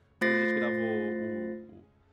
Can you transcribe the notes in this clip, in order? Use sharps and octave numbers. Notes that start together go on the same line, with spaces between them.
A3 F4 C5 A6 A#6 C7